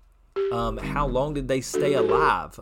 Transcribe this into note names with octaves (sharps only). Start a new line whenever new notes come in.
G4
D3 G3 C4 D#4
F#3 A#3 D4 F#4 A4
G4
F#4 A4
G4 A#4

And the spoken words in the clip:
Um, how long did they stay alive?